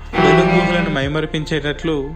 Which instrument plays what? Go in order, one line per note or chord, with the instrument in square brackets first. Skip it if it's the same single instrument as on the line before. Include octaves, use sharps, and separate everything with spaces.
[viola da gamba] E3 F#3 [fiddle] G4
[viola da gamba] F3 G3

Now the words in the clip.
బెలుం గుహలను మైమరిపించేటట్లు